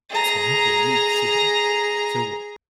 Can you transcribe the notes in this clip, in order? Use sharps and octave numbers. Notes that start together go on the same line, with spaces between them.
G#4 A#5